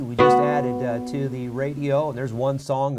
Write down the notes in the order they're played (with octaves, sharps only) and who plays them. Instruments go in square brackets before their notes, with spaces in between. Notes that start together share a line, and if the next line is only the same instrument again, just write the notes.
[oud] B3 F#4